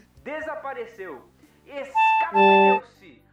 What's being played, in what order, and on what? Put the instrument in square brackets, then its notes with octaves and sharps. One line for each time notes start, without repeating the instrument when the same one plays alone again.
[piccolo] A5
[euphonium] G3 [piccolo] A5